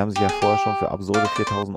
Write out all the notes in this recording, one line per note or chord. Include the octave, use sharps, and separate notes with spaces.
G4
G#4
G4
D5 F5
C5 D#5
D5
C5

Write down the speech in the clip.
haben sich ja vorher schon für absurde 4000